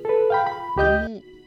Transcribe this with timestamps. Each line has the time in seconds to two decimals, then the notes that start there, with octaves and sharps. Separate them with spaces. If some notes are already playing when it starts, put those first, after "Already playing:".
0.05 A4 B4
0.30 F5 G5 B5
0.47 B5
0.76 C#2 G4 D#5 G6